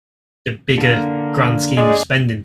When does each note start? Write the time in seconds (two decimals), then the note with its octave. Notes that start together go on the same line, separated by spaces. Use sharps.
0.78 D3 A#3
1.77 G#3 G#4 D5